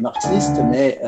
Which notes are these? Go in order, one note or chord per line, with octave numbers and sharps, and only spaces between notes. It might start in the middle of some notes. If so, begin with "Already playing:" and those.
G#5
D2 C#3 E3 D5 F#5
D5 F#5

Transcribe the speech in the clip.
marxiste, mais